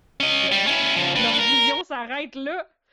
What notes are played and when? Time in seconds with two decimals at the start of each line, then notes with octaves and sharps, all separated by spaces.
0.20 C#4 D#5
0.52 G3
0.67 C#4 E4
0.97 C#3 F3
1.16 D4 B4
1.39 A#4